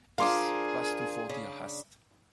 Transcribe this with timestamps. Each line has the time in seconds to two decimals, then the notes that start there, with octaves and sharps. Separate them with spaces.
0.18 F3 D4 G#4 A#4 F5 C6 D6
1.29 C#3 D4